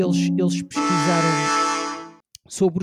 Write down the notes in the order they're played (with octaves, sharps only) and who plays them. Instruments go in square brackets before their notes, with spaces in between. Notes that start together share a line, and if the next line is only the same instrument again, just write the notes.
[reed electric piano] F3 C#4
[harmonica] E3 A3 A4 [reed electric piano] D4